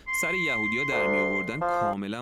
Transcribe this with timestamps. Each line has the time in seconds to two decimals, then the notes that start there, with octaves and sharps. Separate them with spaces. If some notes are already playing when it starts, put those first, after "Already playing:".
0.08 C6
0.92 D2
1.61 F3